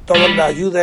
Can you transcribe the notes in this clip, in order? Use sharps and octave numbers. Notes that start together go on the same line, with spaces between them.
G3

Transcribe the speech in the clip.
toda la ayuda